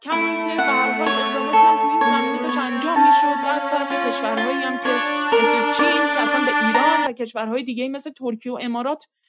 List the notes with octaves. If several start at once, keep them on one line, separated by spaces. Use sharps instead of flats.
A3 E4
F#5
C#5
A4
A#3 C#5
B3
C#5
C4
C#4 A5
F5
F4
F4
D4 C#5
A#4
D5
D5
A#5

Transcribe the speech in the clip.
کما اینکه به هر حال اقداماتی هم تو این زمینه داشت انجام می‌شد و از طرف کشورهایی هم که مثل چین که اصلا به ایران و کشورهای دیگه مثل ترکیه و امارات